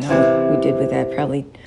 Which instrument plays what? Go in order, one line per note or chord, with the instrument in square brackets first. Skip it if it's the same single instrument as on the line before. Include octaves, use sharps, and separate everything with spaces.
[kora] C3 E3 C4